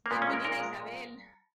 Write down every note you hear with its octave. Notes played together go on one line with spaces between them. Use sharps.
A#3
A#2 B3
C#4
G#3
A#4
A#2 A#4
G#3
A#2